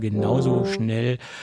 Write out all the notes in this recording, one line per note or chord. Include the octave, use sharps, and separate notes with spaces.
F2 D3 F3 G3
G3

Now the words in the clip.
genauso schnell,